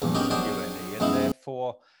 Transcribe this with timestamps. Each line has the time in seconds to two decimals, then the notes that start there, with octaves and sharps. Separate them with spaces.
0.02 A#1 E2 G2
0.15 B3 C#4 D#4 F#4 G4 A#4
0.30 F#3 D4 G#4 C5 C#5 D#5
1.00 F#2 G#3 B3 D#4 E4